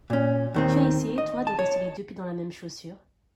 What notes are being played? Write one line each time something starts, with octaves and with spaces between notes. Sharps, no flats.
A#2 C#4
D#2 D#3 C4
D#5
A5
C#5